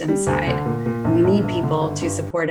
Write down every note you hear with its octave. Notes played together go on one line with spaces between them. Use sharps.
G3
D2
D3
A#2
A#2
A#1
A#1
G1
D3
G1
G2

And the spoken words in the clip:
inside. We need people to support